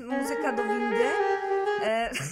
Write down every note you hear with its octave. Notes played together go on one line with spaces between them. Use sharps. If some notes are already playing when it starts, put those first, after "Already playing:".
C#4
A#4
G#4
G#4
G#4
G#4
A#4
G#4
G4
G4
G#4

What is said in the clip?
muzyka do windy. E,